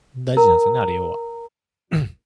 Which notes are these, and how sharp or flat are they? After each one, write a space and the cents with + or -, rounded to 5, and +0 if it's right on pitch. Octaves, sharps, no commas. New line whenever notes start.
A#4 +5 A#5 -15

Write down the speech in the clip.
大事なんですよね、あれ要は。